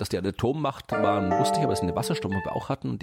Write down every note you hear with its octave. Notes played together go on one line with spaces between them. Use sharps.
D#4 A4 D5 F5 F#5
G3 A4 F5
A5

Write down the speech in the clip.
dass die eine Atommacht waren, wusste ich, aber dass sie eine Wasserstoffbombe auch hatten und